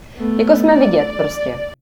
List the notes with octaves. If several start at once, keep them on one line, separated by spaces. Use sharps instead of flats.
A3 B3
D5